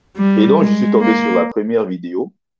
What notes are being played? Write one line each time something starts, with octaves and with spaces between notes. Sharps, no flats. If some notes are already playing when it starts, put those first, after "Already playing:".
G3
G#3
A#3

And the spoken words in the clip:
Et donc, je suis tombé sur la première vidéo